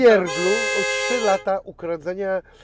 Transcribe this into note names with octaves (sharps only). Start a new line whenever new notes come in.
G#4 C5